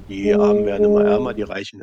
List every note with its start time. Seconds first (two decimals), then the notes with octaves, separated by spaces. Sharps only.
0.25 G#3
0.78 G#3